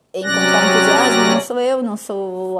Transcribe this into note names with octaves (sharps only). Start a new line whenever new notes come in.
C3 F#3 C#4 D5 F#6 A#6